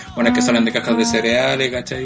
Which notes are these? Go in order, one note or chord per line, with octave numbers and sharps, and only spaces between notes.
B3
A#3